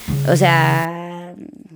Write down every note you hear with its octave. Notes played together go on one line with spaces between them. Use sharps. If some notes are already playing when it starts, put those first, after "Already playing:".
C#3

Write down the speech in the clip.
o sea,